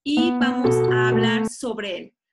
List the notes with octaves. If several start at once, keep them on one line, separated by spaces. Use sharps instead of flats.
B3
B3
B2 A4
B2
A3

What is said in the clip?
y vamos a hablar sobre él